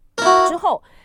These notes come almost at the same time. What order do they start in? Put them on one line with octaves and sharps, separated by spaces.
A#4 E4 F#4